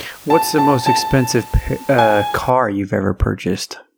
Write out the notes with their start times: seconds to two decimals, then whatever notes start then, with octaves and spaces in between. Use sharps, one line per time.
0.30 A5
0.58 A5
0.86 A5
1.98 G#5